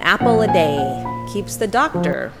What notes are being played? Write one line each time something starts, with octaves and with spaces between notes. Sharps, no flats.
A#2 F3 F#5
G#5
F#5
B5
F3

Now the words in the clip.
apple a day keeps the doctor